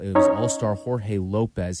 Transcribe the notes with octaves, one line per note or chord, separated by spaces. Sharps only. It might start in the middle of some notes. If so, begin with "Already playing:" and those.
C#4 D#4 C#5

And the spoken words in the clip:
It was All Star Jorge Lopez.